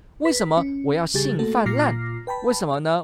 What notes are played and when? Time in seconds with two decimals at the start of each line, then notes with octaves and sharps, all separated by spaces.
0.25 B4 B6
0.57 C#4
1.14 C#3 G3 G4 G#4 A6
1.39 A3 A#3 F#4 A4
1.66 A#2 F4 D6 F6 A#6 C7
2.27 B4 G5 A5 B5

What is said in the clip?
为什么我要性泛滥？为什么呢？